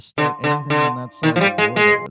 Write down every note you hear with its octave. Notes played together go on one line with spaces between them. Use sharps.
D3
D3
D3
D#3
F3
G3
G#3
G#3